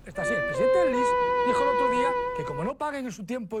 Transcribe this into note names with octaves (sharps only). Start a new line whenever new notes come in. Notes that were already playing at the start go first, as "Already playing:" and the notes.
D5
C5
B4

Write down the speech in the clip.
está así. El presidente del LIS dijo el otro día que como no paguen en su tiempo